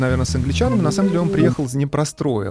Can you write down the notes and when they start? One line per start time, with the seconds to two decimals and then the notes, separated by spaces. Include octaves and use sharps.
0.09 E2
0.28 E2
0.47 E2
0.64 B2 C5
0.83 G3
1.01 G3 B4
1.21 G3
1.40 B2 D#5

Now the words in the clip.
наверное, с англичанами. На самом деле он приехал из Днепростроя.